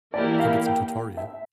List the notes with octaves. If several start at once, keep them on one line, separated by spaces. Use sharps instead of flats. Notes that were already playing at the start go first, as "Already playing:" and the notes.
E3 A#3 E4 G4 A#4 D5
F5
G5
E5